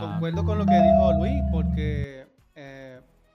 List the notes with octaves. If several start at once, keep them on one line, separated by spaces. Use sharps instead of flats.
E3
F2
G3
F5
D2 E5
C3
D2
F3
B2